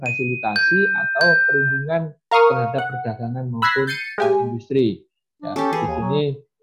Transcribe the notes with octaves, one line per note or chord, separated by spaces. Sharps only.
D#7
G6
G6
A#4 F5 C#6 D#6 F6
F#5
B5 E6 F#6 G#6 A#6 C7
G6 A6 C7 C#7 D#7
G#3 G4 G#5
D4
C#4 G4 A4
E3 G#4
D#2
F#3